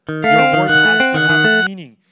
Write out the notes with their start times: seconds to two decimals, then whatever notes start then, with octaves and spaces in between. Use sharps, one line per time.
0.09 D#3
0.24 A3 F5
0.39 C4
0.54 D#3
0.69 D#3 F#5
0.85 A3
1.00 C4
1.14 D#3 F#5
1.30 D#3
1.45 A3